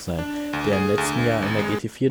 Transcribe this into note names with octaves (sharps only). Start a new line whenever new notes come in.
D4
D2
G#4
D2
G#1
G#3